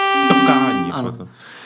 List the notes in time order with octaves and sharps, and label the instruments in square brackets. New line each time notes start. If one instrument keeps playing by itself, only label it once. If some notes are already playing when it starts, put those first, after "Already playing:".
Already playing: [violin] G4
[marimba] C#4
C4
C#4
C4